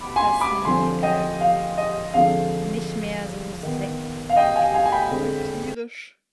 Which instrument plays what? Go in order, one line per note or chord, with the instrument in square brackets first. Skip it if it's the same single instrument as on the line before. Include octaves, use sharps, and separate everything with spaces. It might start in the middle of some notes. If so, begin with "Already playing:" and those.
Already playing: [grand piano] B3 B5 D6
G#5 C6
B5 D6
D3 F3 C4 G#5 C6
D#5 G5
F5
D#5
D3 F3 G#3 C4 F5
D#3 B3
F5
D#5 G5
F5 G#5
F5 G#5
G#5
G5 B5
D3 G#3 C4